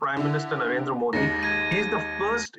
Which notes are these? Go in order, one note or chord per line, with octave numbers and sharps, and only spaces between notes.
D3 E4
D#2 G#2 G#3 A#6 C#7
G#6 A#6 D#7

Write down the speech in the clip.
Prime Minister Narendra Modi, he is the first